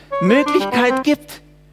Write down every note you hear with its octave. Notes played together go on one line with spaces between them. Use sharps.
C#5
C5
D4
G3
B3
C4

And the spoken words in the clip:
Möglichkeit gibt,